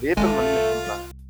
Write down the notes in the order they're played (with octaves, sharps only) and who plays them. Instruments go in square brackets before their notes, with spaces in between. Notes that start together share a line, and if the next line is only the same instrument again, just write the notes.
[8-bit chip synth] G#1 G#3 G#5 [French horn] A3 [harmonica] F4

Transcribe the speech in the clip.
பேர் மணி மேக் பண்றாங்க.